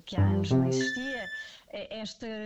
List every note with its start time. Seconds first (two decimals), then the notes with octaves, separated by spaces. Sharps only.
0.18 G2
0.51 C3
0.81 A6